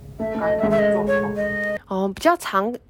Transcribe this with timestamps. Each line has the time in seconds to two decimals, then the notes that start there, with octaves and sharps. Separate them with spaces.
0.20 A3 E5
0.35 A3
0.40 D#5
0.58 E5
0.63 G#3
0.71 E5
0.79 D#5
1.07 C#5
1.36 D#5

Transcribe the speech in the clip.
感统的状况啊？哦，比较常